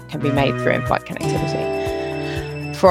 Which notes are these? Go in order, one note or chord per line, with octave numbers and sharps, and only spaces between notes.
B2 D#5
D3 E4 G4 E7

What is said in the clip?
can be made through in-flight connectivity. For